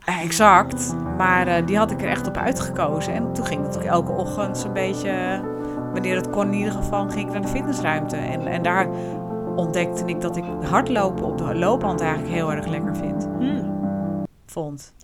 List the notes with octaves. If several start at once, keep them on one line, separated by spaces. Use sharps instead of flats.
E3
E2
C3
B3
E3
E2
C3
B3
E3
E2
C3
B3
G3
F2
C3
C4
G3
F2
C3
C4
G3
F2
C3
C4
D4
B2
B3
A4
D4
B2
B3
A4
D4
B2
B3
A4
D4
B2
G3
B2
D4
B2
G3
B2
D4
B2
G3
B2
C4
F3
A3
F3
C4
F3
A3
F3
C4
F3
A3
F3
F3
D2
C3
A3
F3
D2
C3
A3
F3
D2
C3
A3
G3
G2
E3
G2
G3
G2
E3
G2
G3
G2
E3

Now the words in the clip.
Eh, exact. Maar eh, die had ik er echt op uitgekozen. En toen ging ik natuurlijk elke ochtend zo'n beetje... Wanneer het kon in ieder geval, ging ik naar de fitnessruimte. En, en daar ontdekte ik dat ik hardlopen op de loopband eigenlijk heel erg lekker vind. Hm. Vond.